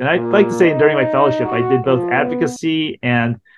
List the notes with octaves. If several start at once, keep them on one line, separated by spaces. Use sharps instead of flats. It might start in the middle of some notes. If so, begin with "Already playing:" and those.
A#2
D#4
F#4
F3
B3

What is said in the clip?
And I like to say during my fellowship, I did both advocacy and